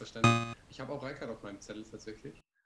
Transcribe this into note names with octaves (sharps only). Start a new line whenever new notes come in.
A#2 D#6